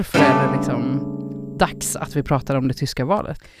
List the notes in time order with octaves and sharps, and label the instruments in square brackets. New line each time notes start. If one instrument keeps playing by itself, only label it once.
[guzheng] C#3 G3 A3 B3 D4